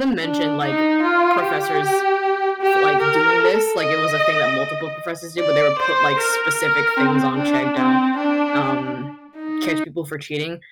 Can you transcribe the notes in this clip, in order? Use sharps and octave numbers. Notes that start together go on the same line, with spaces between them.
D4
D#4
F4
G4
G4
A#4
A4
D#5
D5
C5
A#4
A#4
C4
D4
C4
D4
D#4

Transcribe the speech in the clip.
them mentioned like professors like doing this. Like it was a thing that multiple professors did, where they would put like specific things on Chegg to um, catch people for cheating.